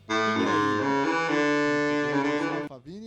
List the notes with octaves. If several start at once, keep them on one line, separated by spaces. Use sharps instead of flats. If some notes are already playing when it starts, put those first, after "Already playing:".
A2
F#2
G#2
C#3
E3
D3
C#3
D3
E3
D3